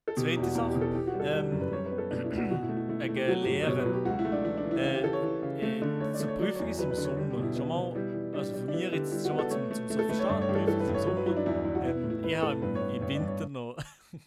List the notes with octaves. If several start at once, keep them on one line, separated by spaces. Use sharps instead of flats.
A4
B2 G4
G4
E2
F#4
E2
G4
B2
A4
E3 G4
F#4
G3
A4
G3
F#2
B4
G3 C#5
B4
B3
A4
B2 D4
E4
B3
F#4
B2 F#4
E4
A3
E4
A3 E4
E4
A3
G4
F#3 F#4
G4
F#3
B2 C#5
B4
F#3
G4
C#2 F#4
E4
A3
D4
E3 E4
D4
E3
E4
C#3
G4
E3 A4
C#5
E3
C#3
A3
D3
A3 C#5
D5
A3
C#5
F#3 D5
E2 C#5
F#3 B4
B4
D3
C#5
G3
G4
B2
E4
B3 E4
B2
G3 E4
E3
G3 D4
G3
D4
B3 E4
D3 G4
G3 E4
F#4
B3
A4
A3 C#5
A3
A3
A4
A3 B4
C#5
G2 D5
C#5
G2 G4
A4
E3 A4
B4
G2
C#5
F#3 C#5
B4
F#3 E4
D4
E2 E4
E2
F#4
B3 E4
A2
E4
A2 B4
A2 A4
G2 B4
C#5
B3
G2 C#5
D5
G2
C#5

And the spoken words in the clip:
Zweite Sache. Ähm, Mhm. wegen Lehren. Äh, äh, zur Prüfung ist im Sommer. Schon mal, also von mir jetzt schon mal zum, zum so verstehen, die Prüfung ist im Sommer. Ähm, ich habe im, im Winter noch,